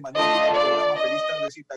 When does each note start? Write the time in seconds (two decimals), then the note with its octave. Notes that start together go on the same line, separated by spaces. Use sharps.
0.16 A3 D4 F4 A4 D#5
0.56 D5
0.96 D#5